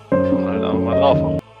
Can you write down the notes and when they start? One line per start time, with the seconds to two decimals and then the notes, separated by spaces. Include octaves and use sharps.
0.12 F#2 C5
0.32 F#2
0.53 A3
0.73 F#2
0.92 C#3 D#5
1.13 D#2